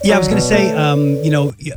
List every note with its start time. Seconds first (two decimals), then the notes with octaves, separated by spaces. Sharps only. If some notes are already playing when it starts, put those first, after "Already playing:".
Already playing: C#5 D5
0.09 F#3
0.31 B2 B4
0.52 A3
0.59 A4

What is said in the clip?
Yeah, I was going to say, um, you know,